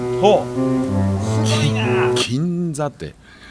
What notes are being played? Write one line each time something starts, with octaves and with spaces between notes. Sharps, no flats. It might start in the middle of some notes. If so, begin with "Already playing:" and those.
Already playing: B2
C3
G2
A2
B2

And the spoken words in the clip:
ほう。すごいな「銀座って